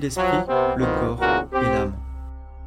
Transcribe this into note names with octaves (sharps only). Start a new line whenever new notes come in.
F3 F#3
C3 B3 C4
D2 D#3 F3 G3 B3 C4
B1 A#2 C#3 E3 F#4 A#4
C4 G4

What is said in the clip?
l'esprit, le corps et l'âme.